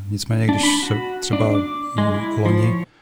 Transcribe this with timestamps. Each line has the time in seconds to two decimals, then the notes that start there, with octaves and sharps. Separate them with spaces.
0.49 D4
0.63 B5
0.83 F#4
1.33 D4
1.55 D6
1.98 G#3
2.14 E4
2.45 F3
2.64 C#5